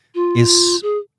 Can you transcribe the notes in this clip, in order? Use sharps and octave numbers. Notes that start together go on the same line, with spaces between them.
F4
G#4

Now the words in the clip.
is